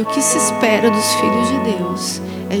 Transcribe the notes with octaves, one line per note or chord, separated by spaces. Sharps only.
D#5 A5 C#6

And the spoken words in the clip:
o que se espera dos filhos de Deus é